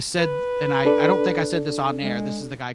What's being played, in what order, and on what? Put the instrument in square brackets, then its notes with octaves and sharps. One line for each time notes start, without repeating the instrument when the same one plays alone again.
[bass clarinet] B4
[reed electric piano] D4 A4 D5
[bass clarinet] G#3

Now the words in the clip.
said, and I, I don't think I said this on air. This is the guy